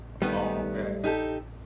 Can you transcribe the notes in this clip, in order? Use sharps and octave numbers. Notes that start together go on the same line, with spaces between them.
D#3 G3 A3 B3
D#4 G4 A4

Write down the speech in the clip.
OK。